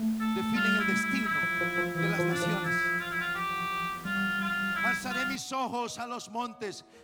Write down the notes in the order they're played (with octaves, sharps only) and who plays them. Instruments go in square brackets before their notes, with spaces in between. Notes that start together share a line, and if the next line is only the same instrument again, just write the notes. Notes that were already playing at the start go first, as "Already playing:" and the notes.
Already playing: [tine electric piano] A3
[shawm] A4
[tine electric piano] G3 [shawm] F4
[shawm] E4
E4
E4
[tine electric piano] F3
F3
F3
[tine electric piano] E3 [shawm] E4
[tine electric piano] F3
[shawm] D4
[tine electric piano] F3
[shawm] E4
F4
E4
F4
G4
[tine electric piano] G3 [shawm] F4
[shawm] F4
E4
F4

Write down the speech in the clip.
definen el destino de las naciones. Alzaré mis ojos a los montes.